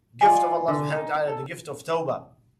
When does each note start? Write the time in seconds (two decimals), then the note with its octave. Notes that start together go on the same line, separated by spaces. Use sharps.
0.21 F4 D5 D#5 G#5
0.68 D3
0.91 D#4
1.28 A4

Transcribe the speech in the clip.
gift of Allah subhanahu wa ta'ala, the gift of tawbah.